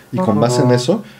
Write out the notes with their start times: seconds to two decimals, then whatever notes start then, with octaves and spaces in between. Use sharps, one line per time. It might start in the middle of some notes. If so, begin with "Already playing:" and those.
0.17 F#3
0.26 A3
0.35 D3
0.44 B2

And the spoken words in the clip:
Y con base en eso,